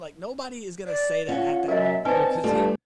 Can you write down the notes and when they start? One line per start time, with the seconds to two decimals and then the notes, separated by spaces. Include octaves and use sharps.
0.87 D5
1.29 C#4 F4 F#5
1.68 F#2 A#4 D#5 E5
2.05 C4 D#4 B4 D5 G#5 A5
2.44 G2 G3 A3 F4 A5